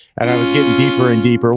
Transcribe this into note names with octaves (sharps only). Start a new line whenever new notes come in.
C#4 F4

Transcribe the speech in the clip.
and I was getting deeper and deeper.